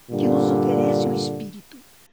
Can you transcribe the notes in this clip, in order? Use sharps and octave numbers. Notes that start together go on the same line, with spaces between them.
G2 A#2 D3 G3